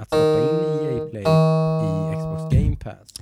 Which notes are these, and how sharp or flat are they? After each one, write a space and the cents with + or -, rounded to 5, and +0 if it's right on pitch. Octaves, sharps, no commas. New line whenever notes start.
D#3 -5
D#3 +40